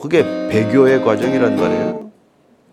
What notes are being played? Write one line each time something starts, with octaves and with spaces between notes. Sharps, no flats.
F#3 C4 D#4
F#3 C4 D#4
F3 C4 D#4
F3 C4 D#4
D#3 F#3 A#3 D#4 A4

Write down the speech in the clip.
그게 배교의 과정이란 말이에요.